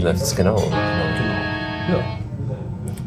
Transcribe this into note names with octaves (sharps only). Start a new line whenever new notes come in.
G#2 G#3 A3 D#4 F#4 G#6